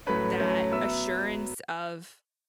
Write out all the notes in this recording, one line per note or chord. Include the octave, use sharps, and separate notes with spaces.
A2 F#3 A3 C#4 B4 B5
A2 F#3 A3 C#4
F#3 B3 E5 E6